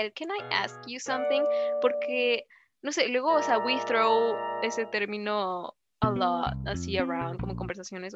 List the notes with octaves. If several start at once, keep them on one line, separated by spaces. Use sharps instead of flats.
B2 G#4 F5
A#3 D4 D5 F#5
A#2 G#3 D5 E5 A#5
B2
B3
C2
F2
C4
C3
A#1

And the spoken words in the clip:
el can I ask you something, porque, no sé, luego, o sea, we throw ese término a lot así around, como conversaciones